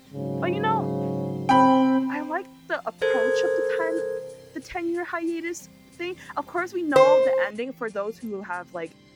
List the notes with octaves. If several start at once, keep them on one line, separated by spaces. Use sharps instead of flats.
G#2 C#3 F#3
C4 G5 B5
A4 A#4 C5 G#6
C5